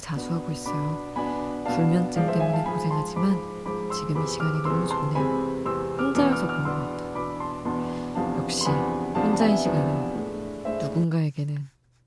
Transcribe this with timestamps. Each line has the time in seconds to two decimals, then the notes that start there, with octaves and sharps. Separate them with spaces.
0.16 B2 B3 D4
0.66 B2 B3 D4 B5 D6
1.16 B2 B3 D4 G#5 B5
1.65 B2 B3 D4 F5 A5
2.16 G#2 F3 G#3 D5 F5
2.28 C5 E5
2.40 E5 G#5
2.53 F5 A5
2.66 G#2 F3 G#3 G#5 B5
2.91 A5 C6
3.16 G#2 F3 G#3 B5 D6
3.65 G#2 F3 G#3 B5 D6
3.90 C6 E6
4.15 E2 C3 G#3 C4 B5 D6
4.40 D6 F6
4.55 D6
4.65 E2 C3 G#3 C4 C6 E6
4.91 A5 C6
5.15 E2 C3 G#3 C4 G#5 B5
5.65 E2 C3 G#3 C4 C6 E6
5.99 D6 F6
6.15 E2 B2 B3 D4 D6 F6
6.32 D6 F6
6.49 D6 F6
6.65 E2 B2 B3 D4 C6 E6
7.15 E2 B2 B3 D4 B5 D6
7.40 A5 C6
7.65 E2 B2 B3 D4 A5 C6
8.15 E2 C3 F3 B3 D4 F5 A5
8.61 C6
8.65 E2 C3 F3 B3 D4 G#5 B5
9.15 E2 C3 F3 B3 D4 F5 A5
9.33 A5
9.40 E5 G#5
9.65 E2 C3 F3 B3 D4
10.15 A2 G#3 D4
10.65 A2 G#3 D4 C5 E5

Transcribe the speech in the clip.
자수하고 있어요. 불면증 때문에 고생하지만 지금 이 시간이 너무 좋네요. 혼자여서 그런 것 같아요. 역시 혼자인 시간은 누군가에게는